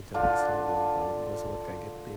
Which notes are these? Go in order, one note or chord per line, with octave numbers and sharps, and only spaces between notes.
D3 D4 F4